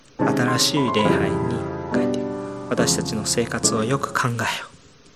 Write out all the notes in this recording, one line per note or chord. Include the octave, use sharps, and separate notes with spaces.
C3 D#3 G#3 C#4 A5
C6
B5
C6
B5
F2 C#3 E3 G3
B2 G3 B3 D4
E2 C#3 F3 G#3 C4 C#6
A2 F3 G#3 C#4 D6